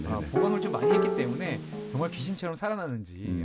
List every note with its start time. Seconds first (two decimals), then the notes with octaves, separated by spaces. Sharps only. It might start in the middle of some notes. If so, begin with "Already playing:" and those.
Already playing: C#4
0.08 E3
0.35 E3 F#4 G#4
0.63 A3
0.82 G#4
0.90 F#3 G4 A4
1.18 A#3
1.45 D#3
1.73 G#3
2.00 F3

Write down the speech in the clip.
아, 보강을 좀 많이 했기 때문에 정말 귀신처럼 살아나는지 음.